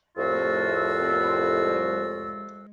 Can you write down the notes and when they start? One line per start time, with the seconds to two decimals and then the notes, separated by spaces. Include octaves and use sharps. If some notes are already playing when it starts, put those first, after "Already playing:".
0.17 C2 F2 A2 F4 F#4 E6